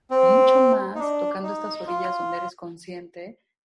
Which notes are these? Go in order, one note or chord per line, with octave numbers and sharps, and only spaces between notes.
C4
D#4
D4
D#4
F4